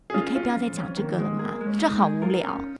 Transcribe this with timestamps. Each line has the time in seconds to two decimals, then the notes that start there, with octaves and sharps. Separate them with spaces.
0.10 G#4
0.14 C#4 F4
0.35 C#4 F4
0.56 F2
0.77 F2 C#4
0.97 D#3 A#3
1.19 G#2 G#3
1.39 A#3 G#4
1.53 A#3
1.61 G#3
1.67 C#4
1.81 G#3 D#4
2.02 G#4
2.22 F4 A#4
2.43 C#4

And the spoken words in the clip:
你可以不要再讲这个了吗？这好无聊。